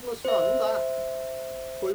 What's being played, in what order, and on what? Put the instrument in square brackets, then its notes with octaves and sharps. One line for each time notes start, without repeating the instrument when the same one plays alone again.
[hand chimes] C5 E5